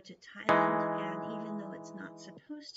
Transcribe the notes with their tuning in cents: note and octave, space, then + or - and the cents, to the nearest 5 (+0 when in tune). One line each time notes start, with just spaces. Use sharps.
E3 +0 G#3 +0 D#4 +0